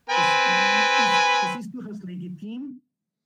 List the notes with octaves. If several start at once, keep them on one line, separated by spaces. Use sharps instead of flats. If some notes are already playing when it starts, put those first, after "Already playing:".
C4 B4 G#5